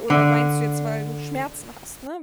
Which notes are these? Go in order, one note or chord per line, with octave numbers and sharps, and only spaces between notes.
D3